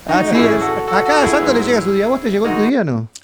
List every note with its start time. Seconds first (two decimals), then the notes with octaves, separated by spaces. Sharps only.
0.08 D#4 F#4
0.35 A2 E3 A3 C#4 E4 G#4
0.61 F#4 A4
0.87 F#4 A4
1.05 F#4 A4
1.22 E4 G#4
1.40 G#2 F#3 B3
2.45 D#3 G#3 D#4 F#4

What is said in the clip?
Así es. A cada santo le llega su día. ¿Vos te llegó el tu día o no?